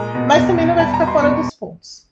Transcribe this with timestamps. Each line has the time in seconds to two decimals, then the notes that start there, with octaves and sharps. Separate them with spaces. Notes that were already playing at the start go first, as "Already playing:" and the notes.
Already playing: A#2 G#3 A#5
0.15 B2
0.36 E2
0.58 E2
0.79 G3 A5
0.94 A#5
1.01 B2
1.08 C6
1.22 E2 C#6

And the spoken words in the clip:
mas também não vai ficar fora dos pontos.